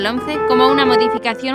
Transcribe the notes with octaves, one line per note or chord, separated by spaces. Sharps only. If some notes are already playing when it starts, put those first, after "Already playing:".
G#4
A4
A4
G#4
A4